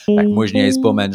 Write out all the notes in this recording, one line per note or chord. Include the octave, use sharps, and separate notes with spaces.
G#3
C4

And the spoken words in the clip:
Fait que moi, je niaise pas, man.